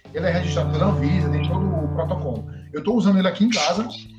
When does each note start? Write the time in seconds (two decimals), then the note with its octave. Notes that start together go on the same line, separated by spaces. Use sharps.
0.14 F2 D3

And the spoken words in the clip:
ele é registrado pela Anvisa, tem todo o protocolo. Eu estou usando ele aqui em casa,